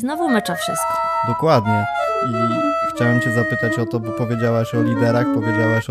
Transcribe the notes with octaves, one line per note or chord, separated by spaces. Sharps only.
F5
F#5
D#5 F5
C#5
D#5
E5 F5
F#5
A#5
B5
A#5
B5
A#5
A#5
B5
B5
F5 A#5
G#5
F5
D5 E5
A4
G4
F4
F#4 E5
F4
D#4 E5
D4
D#4
D5
D#5
D#4
E4
E4
F4
E4 D5
E5
D#5
E5
D5
D4 C#5
C5
C#4
A#4
C#4 A4
D4
C#4
D#4 A#4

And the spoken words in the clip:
znowu mecz o wszystko. Dokładnie. I chciałem cię zapytać o to, bo powiedziałaś o liderach, powiedziałaś